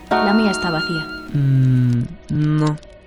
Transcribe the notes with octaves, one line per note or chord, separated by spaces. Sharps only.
A3 D#4 F#4 F6